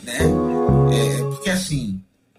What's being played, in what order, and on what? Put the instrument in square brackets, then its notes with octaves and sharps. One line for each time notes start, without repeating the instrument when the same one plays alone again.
[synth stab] E2 D#3 [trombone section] B3 F4 [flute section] G#4 C#5 C#6
[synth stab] C#2 [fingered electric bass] C#3